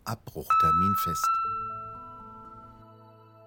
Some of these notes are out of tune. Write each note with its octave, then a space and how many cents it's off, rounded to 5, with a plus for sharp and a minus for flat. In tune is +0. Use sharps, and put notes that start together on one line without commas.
E6 -15
E6 +25